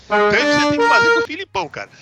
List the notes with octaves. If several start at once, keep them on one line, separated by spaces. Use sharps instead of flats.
G#3
D4
A#4